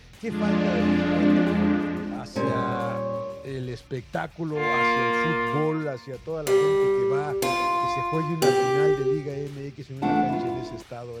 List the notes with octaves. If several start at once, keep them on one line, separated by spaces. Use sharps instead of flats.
F2 F3 G#3 D4
A#2 G3 C#4 C5
C#5
A#3 F4
G3
F4
G4
E3 A3 D4 F4 F#5 A5
E4 F4